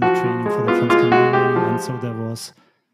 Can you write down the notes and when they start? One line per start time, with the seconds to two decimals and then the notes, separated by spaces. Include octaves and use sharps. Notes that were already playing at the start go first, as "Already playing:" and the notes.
0.02 F3 F#4
0.24 F3
0.46 G#3
0.67 B3 F4
0.89 G#3 F4
1.12 G#3 F#4
1.33 G#3 G4
1.56 F3